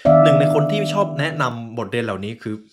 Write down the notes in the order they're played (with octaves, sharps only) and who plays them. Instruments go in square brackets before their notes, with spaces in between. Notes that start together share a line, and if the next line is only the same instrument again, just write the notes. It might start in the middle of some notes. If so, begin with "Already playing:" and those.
[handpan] D#3 B3 D4 D5 E5 F5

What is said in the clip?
หนึ่งในคนที่ชอบแนะนำบทเรียนเหล่านี้คือ